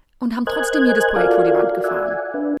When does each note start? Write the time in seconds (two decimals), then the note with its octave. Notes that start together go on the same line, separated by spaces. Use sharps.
0.47 A#4 C5 D#5 G#5 F#6 G#6
1.16 F4 F#4 A4 A#4 D5 F5
1.84 D5 E5 F#5 G#5
2.34 D4 B4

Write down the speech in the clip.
und haben trotzdem jedes Projekt vor die Wand gefahren.